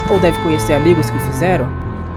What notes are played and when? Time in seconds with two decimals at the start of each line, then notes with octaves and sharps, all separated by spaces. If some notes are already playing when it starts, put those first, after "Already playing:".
Already playing: A4
0.11 G#2
0.47 A2
0.84 A#2
1.21 C3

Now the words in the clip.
Ou deve conhecer amigos que fizeram?